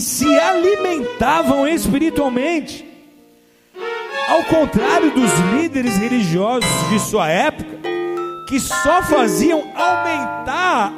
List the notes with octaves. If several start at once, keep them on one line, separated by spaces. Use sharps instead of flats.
E5
D#5
B4
E5
G#3
B4
F#4 A4 A#4
C#5 G#5 A5
C#4 A#4
D#4 F#4 G#4 A#4 B4
F4 F#4 G#4 A#4 D#5 F5
G4
C2 F3 E4 C5 B5 C6
F4 A4 G5
E6
D#5 G5 C6 F6 A6
D#4 F#4 G#4 D#5
G5
D5 F5 A5 B5 F6